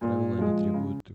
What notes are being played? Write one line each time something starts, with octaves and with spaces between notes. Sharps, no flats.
A#2
F3 G#3
C#3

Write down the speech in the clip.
правило, они требуют